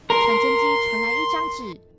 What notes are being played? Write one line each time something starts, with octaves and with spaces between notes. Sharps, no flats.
A#4 C6